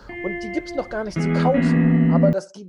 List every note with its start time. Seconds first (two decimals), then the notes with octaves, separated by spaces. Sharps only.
0.09 F4
1.16 E3 G#3 B3 G#4
1.54 E3 F#3 A#3 B3 C#4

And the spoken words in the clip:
und die gibt es noch gar nicht zu kaufen, aber das